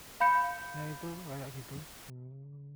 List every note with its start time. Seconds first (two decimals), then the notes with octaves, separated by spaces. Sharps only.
0.20 F5 B5 G6 C#7